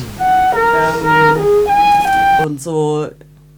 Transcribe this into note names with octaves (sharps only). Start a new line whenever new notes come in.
F#5
A#4
A#4
G#4
G#5
G5